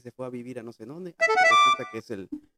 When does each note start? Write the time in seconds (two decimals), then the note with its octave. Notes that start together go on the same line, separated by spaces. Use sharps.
1.21 E5
1.29 A4
1.36 F#5
1.44 E5
1.51 D6